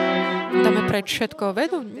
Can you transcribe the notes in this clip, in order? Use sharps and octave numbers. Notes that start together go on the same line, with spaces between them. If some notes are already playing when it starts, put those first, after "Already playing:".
Already playing: F#3 C4 E4
F#3 B3 F#4